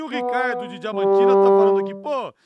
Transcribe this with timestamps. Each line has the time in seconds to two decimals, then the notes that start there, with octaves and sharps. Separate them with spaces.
0.12 B3
0.94 G3